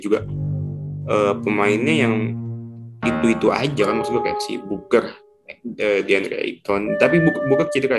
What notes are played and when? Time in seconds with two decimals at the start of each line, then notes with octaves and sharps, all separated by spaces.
0.19 G1
1.02 A#2
3.03 D#2
3.79 G4 G#4 A#4 D5
6.86 D5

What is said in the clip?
juga eh, pemainnya yang itu-itu aja kan maksud gue kayak si Booker, eh, DeAndre Ayton. Tapi Booker, Booker cedera